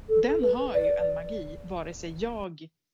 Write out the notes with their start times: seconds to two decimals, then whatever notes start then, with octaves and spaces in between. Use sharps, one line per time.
0.09 A4
0.42 B4
0.74 D5